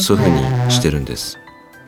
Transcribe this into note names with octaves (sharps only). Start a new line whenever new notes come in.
C3
C3
B2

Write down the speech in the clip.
そういうふうにしてるんです。